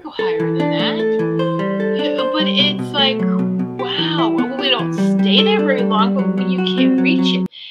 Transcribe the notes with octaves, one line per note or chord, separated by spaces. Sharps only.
A4
E3
D4
A3
A4
E3
C5
G3
A4
D4
C5
G3
B2
B2
A3
F#3
B2
B2
G4
E3
E4
B3
G4
E3
G3
G3
A4
D4
G3
G3
F#3
F#3
F#4
C4
F#3
F#3